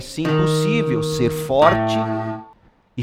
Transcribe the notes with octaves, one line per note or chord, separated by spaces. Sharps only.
D#3
A2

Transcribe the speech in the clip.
sim possível ser forte e